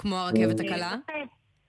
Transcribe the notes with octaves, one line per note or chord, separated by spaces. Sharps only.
A2